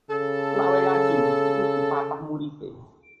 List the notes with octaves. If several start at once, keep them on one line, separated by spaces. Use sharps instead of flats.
C#3 A4